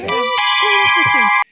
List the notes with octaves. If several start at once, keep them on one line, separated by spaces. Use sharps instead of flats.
B5 D6
G#5 C6